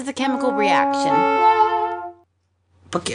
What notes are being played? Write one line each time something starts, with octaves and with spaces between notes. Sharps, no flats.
C#4
A4
F4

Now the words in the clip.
it's a chemical reaction. but,